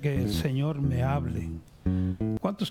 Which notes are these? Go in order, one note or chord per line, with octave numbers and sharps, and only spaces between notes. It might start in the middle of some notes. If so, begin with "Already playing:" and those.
F#2
G#2
E2
E2
F#2
A2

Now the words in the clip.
que el Señor me hable? ¿Cuántos